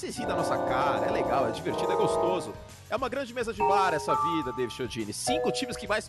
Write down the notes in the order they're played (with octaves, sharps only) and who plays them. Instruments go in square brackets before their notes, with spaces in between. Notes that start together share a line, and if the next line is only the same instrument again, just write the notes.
[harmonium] F#2 A2 C3 F3 D4 F#5
D#3 E3 F#3 G#3 A3 D#4
[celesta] G#4 G5 A#5 E7
A5 D6 E6
B4 D#5 F#5